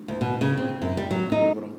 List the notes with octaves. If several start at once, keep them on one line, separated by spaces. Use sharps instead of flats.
D2
B2
C#3
C4
F#2
G3
F#3
D#4